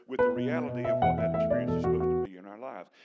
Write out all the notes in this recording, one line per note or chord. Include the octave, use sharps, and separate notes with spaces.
B3 B4
B2
B3
B2
B2 E5
E2 F#5
E2 E5
A3 E5
B2 D5
E2 A4
E2 F#4
B3 F#4